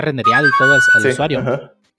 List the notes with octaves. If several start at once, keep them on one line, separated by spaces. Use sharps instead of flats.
D#6
G#6
G6
C#6
F#6